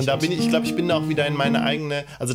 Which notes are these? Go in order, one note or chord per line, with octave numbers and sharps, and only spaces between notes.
D#3
A#3
D#4
D#3
D#3
A#3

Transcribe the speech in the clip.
Und da bin ich, ich glaube, ich bin da auch wieder in meine eigene, also